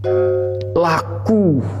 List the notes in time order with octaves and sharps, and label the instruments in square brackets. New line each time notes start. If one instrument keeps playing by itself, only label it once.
[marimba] F#4 C5 D#5 F#5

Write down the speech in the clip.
laku